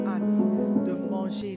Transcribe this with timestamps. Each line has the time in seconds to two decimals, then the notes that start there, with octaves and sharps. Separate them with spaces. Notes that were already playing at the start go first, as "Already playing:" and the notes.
Already playing: G#3 B3 D#4 F#4
0.21 G#3
0.39 F#3 A3
0.57 G#3 B3
0.75 A3 C#4
1.02 G#3 B3